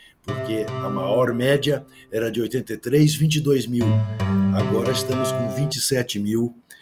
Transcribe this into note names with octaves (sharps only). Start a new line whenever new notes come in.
C3
C3
A2
G2
C3
C3
C3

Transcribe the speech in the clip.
porque a maior média era de 83, 22 mil. Agora estamos com 27 mil.